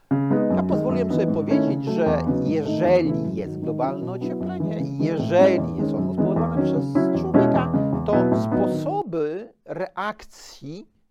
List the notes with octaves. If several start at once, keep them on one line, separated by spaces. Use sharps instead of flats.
C#3
G#3 B3 D#4
F#2
D#3 G#3
F#2
E3 B3 D#4
G#2
D#3 A3 C#4 E4
C#3
F#3 A3
E2
C#3 F#3 B3 D#4
G#2
D#3 A3 D#4
E2
C#3 E3 A3 E4
F#2
D#3 F#3
D#3
F#3 C#4 E4
B2
F#3 B3 E4
F#2
E3 G#3
C#3
E3 G#3
A2
G#3 C#4 E4
E2
D#3 G#3 C#4
F#2
E3 G#3 B3 D#4
E2
D#3 F#3 C#4
C#3
F#3 C#4 E4
E2
B2 G#3 C#4 E4
E2
C#3 G#3
E2
B2 F#3 B3 E4
A2
F#3 B3 D#4
D#3